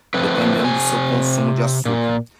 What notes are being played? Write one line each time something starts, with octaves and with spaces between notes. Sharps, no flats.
F3 A3 C4 B4
C3 G#5
A#2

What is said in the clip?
dependendo do seu consumo de açúcar.